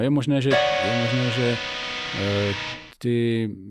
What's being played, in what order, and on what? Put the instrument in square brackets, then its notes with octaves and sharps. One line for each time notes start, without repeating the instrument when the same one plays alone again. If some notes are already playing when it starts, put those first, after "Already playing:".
[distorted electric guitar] D#3 B3 [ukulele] C#5 D5 F#5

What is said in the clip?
Je možné, že, je možné, že eh, ty